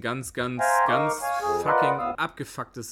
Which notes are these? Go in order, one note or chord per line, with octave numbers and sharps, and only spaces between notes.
C5 E5 F5 G5 G#5 A#5
D#4 A#4 F5 C#6 D6
C#5 F5 G#5
F2 G#4
F4 A#4 B4 D5 D#5 F#5
D2 A2 B3 F5 D#6 E6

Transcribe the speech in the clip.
ganz, ganz, ganz fucking abgefucktes